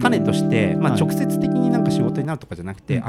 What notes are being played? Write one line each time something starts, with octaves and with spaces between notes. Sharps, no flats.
D#3 G3 D4 E4 G4